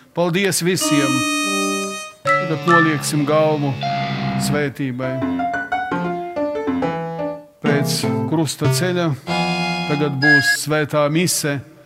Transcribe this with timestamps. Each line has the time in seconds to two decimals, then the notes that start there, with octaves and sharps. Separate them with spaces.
0.81 D4 D#4 D#5
1.45 G3
2.25 D3 C#5 E6 B6
2.68 C#2 D6 E6 A6
3.83 C2 F5
5.03 E4
5.22 F2
5.39 F5
5.54 F#6
5.72 F#5
5.91 F3
6.04 F4
6.36 D4
6.55 A4
6.67 F2
6.82 E3
7.19 D4
7.66 C3 E3 G#3 A#3
8.03 A2 C3 A4
8.65 C3
9.27 F2 E3 B3 F5 G#5
10.22 F5 G#6